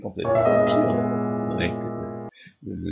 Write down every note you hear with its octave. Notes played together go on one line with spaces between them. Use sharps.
A#2 C#5
E5
G#3 B3 D#5
D#5
A#2 E5
G#3 B3